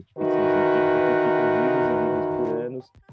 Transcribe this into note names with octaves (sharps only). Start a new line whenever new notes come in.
D#3 E3 F#4 B4